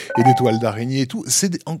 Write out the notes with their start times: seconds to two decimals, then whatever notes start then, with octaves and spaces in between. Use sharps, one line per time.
0.10 C#5
0.15 A5
0.20 F5
0.25 G5